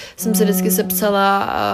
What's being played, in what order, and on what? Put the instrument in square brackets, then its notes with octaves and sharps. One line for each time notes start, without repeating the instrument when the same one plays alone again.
[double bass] F#3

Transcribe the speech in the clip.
jsem se vždycky sepsala